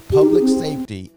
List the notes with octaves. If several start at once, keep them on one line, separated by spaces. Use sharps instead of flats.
G4
D#4
G#4
C4